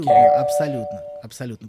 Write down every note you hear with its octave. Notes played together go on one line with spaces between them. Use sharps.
D5 F#5